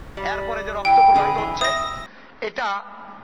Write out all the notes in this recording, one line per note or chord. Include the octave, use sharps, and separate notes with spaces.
G3
E3 G5
D3 G#4 B4
E3
E5 D#6 A#6